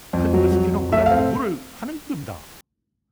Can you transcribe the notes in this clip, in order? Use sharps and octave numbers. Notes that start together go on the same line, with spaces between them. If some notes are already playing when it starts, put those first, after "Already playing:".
F2
F#3
F#3
F2
A3 E5
F5
C4